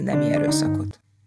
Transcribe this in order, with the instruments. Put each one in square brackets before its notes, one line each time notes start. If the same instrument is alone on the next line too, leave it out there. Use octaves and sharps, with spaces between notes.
[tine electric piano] D3 [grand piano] D4
[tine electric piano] D3
[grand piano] D4
[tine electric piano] D3 [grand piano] D#4
[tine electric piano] G2